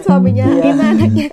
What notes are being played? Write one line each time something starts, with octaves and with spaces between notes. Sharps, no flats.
F#3
G#2
C#4
C#4
A3
G#2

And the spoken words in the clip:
suaminya. Iya. ini anaknya.